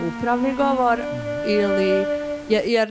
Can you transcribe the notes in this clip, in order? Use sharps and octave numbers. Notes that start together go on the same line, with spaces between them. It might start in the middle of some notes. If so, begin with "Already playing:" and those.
Already playing: A#3
B3
D4
D4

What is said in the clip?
upravni govor. Mhm. Ili, jer,